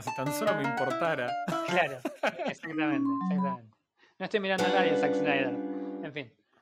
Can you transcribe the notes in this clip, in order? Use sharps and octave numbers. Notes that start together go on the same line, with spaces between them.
A5
D4
G#3
A#3
F#5
E4
D4
F5
E4
F3
D#4
C#4
C6
F#3
B5
G3 C#4 D4 F4 B4 F#5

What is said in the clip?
si tan solo me importara. Claro, exactamente, exactamente. No estoy mirando a nadie, Zack Snyder. En fin.